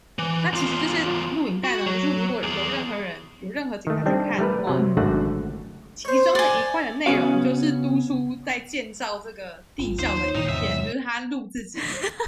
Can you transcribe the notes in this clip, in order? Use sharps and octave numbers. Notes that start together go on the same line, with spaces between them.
E3
E2 F4
F#4
F#3
E2 G#4
D#3 A3
G3 C4 D4
G3 A3 A#4 B4
C3 F#3
G#1 F#2 D3 A3 F#4 F#5
C5 C#5
D5 G#5
C#3 B3 C#4 F#4 F5
G#1 F4
D#2 D#4 C5
C#5
G2 A#2 D#3 D#4
E2 G#2 C3 C#5 E5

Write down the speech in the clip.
那其实这些录影带呢，就说如果有任何人有任何警察去看的话，嗯，其中的一块的内容就是都叔在建造这个地窖的影片，就是他录自己